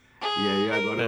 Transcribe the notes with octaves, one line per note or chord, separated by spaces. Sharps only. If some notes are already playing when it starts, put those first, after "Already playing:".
G#4
A#4